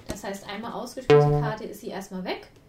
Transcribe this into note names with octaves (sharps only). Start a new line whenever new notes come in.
D3